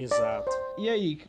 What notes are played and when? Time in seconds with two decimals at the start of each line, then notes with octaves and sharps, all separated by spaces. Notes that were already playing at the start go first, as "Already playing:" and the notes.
0.11 D5
0.47 C5